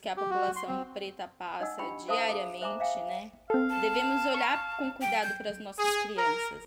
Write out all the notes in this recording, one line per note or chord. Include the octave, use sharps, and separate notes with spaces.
G4
F#4
C6
C4
D#4 D#5 F#5 G#5 E6
D4 G4 G5 B5
F#4 C5 E5 F5 A5 D#6
G#4
C5 E5 G#5 A#5 D6
E5 F5 G5 G#5
C4 A4 F5
A5
C#6
G5
G6
G#4
A#4